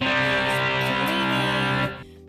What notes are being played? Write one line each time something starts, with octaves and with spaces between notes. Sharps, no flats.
C3 G3